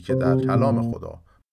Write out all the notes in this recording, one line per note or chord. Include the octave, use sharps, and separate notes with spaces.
C3 C5
C3
C3
A#2
A#2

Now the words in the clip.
که در کلام خدا